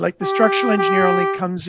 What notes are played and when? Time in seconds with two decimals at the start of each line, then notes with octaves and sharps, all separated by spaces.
0.22 G4
0.78 G4